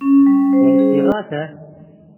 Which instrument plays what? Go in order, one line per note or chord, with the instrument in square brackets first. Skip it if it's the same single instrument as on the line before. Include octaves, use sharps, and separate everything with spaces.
[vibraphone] C#4
G3
C5
G#4